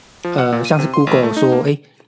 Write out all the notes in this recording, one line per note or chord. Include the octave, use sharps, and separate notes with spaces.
F3
F#5
A#2
D#7
C3
C6
A1
A3
D#4
A#3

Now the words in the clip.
呃像是 Google 说哎